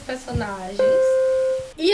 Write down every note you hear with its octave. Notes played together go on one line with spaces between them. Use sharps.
C5